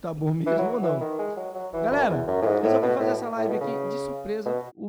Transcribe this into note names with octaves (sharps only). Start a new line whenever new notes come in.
E3
F#3
E3
D#3
G#3
F#3
F#3
E3
F#2
E2
F#2
A2
G#2
A2
B2
A2
A2
B2
C#3
B2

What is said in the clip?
tá bom mesmo ou não. Galera, resolvi fazer essa live aqui de surpresa. O